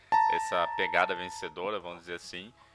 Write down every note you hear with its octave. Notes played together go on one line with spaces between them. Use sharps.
A5 A#5